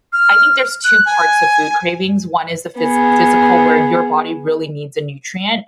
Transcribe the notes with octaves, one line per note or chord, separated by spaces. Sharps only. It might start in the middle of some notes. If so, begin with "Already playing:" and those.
F6
F#6
G#5
B3 G#4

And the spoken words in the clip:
I think there's two parts of food cravings. One is the phys- physical, where your body really needs a nutrient.